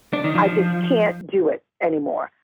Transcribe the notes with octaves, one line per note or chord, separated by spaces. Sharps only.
D4
D#3
F3